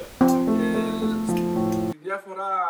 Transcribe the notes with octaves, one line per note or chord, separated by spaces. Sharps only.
F3 C4
A3
A3
A3
F3
A2